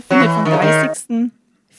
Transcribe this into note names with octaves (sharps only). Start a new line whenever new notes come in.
F#3
E3
D#3
C#3
D#3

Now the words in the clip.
findet von 30.04.